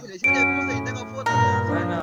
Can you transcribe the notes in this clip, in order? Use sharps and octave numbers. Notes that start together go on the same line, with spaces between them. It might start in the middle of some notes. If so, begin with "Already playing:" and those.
F#2 C#4 D7
A2
G2 A#2 A#4
F3 D4